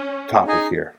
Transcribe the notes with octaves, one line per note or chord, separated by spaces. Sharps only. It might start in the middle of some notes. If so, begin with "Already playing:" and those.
Already playing: C#4
D#4 G#4 D#5 G#5